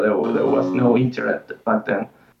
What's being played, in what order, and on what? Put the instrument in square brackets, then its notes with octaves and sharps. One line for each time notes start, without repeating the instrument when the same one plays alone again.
[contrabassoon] A#2
D3
F#2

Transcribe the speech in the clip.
There there was no internet back then,